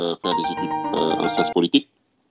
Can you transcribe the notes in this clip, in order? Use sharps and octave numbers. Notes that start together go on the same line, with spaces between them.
C6
A#3 A#5
G5
D#3 A#5
A#5
D4 A#5
A#5
D#3 G5
F5
A#3 F5